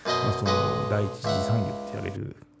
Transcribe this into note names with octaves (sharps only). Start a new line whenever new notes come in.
F#2 B2 B4 D#5 C6
B1 G#3 B4 D#5 F#5
C#2 E5 F#5